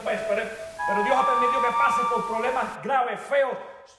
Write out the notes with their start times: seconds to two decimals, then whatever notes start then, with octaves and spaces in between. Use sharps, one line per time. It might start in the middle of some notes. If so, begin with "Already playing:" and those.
0.05 E5
0.79 G#5 B5
1.15 A#5 D6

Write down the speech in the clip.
pez, pero pero Dios ha permitido que pase por problemas graves, feos,